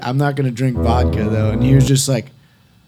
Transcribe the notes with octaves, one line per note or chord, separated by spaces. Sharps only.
E2
G#2
B1